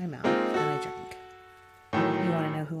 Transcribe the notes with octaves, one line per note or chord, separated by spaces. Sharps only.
G#3 A#3 C4 D#4 F4
F#4 A4
A2 D#3 E3 F#3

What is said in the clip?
my mouth, and I drank. You want to know who